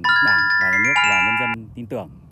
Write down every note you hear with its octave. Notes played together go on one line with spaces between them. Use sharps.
B5 F6 A6
G#6
A6
A6
A6
B6
C7
D7
G#5 B5 F6 F7
E7
D7
E7